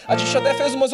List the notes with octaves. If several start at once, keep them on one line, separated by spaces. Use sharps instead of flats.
A#2 F3 A4
A#4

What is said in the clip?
A gente até fez umas